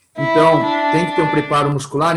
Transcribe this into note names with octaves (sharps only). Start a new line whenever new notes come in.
E4
D4
D4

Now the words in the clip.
Então, tem que ter um preparo muscular.